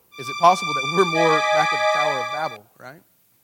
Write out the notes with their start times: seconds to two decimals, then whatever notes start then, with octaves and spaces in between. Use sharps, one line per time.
0.10 D6
1.14 D#5 G#5 B6